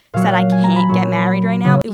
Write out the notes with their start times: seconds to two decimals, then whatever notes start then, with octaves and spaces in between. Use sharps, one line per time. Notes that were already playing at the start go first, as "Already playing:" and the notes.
0.13 A#2 F#3 F5
0.22 F#5
0.31 F5
0.52 G#5
0.64 A#5
0.76 B5
0.89 A#2 F#3
1.15 B5
1.65 C#3 F#3